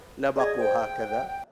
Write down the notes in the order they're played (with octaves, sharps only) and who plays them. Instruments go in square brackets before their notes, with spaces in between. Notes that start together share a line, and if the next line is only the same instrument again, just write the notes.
[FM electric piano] G#4 D5 G#6 [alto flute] D#5
[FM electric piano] C5 [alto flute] G5
[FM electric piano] F#5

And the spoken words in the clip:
لبقوا هكذا.